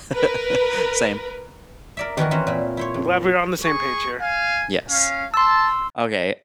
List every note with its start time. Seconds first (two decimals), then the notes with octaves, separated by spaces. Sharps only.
0.14 A#4 B4
1.97 A#4 D5 E5
2.17 D#3 E3 F#4 A#4
2.31 E3 C4 C#4 F#4 C5
2.47 A#2 E4
2.77 E4 C5 C#5
2.94 F2
3.65 G#4 C#6
4.20 F5 G#5
4.89 C#4 F5
5.34 A5 C6 E6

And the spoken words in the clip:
Same. Cool. I'm glad we're on the same page here. Yes. Okay.